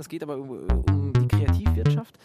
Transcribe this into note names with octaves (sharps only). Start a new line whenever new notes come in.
B1
G2
B2
G#2
F2
E2
D3